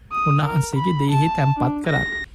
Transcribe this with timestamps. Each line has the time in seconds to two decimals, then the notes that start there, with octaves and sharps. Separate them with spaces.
0.12 D#6
0.45 A#4
0.76 B5
1.11 A5
1.57 D4
1.87 A#6